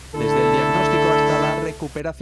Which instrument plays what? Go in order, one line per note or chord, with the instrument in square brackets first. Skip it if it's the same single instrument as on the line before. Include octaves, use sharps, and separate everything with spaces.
[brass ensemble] D3 A3 E4 A4